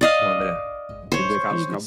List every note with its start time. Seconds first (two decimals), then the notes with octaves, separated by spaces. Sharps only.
0.01 D5 D#5 F5
1.12 C5 C#5